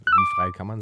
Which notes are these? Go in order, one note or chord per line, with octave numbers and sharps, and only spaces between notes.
F#6
E6
D6